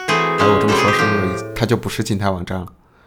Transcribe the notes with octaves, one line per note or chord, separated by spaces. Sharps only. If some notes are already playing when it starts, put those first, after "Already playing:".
Already playing: F#4
E3 A3 C4 G#4
B2 G#3 C#4
B2 G3 C4 A4
G#4
G4
A2 F3 G4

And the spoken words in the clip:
哎，我这么说是不是它就不是静态网站了？